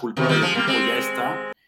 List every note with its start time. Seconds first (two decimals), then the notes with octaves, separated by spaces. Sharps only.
0.17 C3 D#3
0.29 D#3 G3
0.42 F3 G#3
0.54 G3 A#3
0.67 G#3 C4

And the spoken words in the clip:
cultura del equipo ya está,